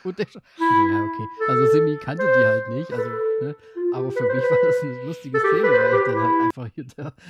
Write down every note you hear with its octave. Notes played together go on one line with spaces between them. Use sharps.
E4
A4
C5
B4
A4
F4
G4
B4
C5
B4
A4
G4
B4
C5
B4
G4
E4